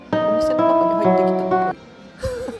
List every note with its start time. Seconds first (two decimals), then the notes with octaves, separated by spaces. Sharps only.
0.13 D#4
0.59 E4
1.05 F#3
1.51 F#4